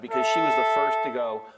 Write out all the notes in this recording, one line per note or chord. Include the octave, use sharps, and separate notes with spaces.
A4 E5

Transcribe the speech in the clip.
Because she was the first to go,